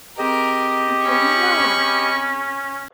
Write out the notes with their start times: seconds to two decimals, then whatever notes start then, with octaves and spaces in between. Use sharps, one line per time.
0.18 C4 G4 G#4 A#4 D#5
1.06 C#4 B5 C#6